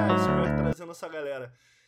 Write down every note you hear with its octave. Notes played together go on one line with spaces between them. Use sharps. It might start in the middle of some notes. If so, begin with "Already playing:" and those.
Already playing: G#2 E4
F#3
D2
D2